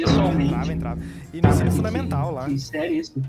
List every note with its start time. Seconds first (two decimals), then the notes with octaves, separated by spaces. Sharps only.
0.06 F1 D2 E3 C#4
1.43 F2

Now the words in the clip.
pessoalmente. Entrava, entrava. E no Tá, ensino mas em fundamental que- lá. Que série é isso?